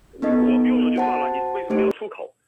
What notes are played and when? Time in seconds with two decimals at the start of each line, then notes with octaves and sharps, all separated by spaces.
0.22 B3 D#4 A4 D#5
0.96 F#4 C5 F#5 A5
1.70 A3 D#4 G4 C5